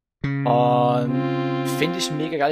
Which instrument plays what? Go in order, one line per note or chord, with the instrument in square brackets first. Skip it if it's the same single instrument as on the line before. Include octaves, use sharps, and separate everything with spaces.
[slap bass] C#3
[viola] C4 F4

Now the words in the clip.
Und finde ich mega geil.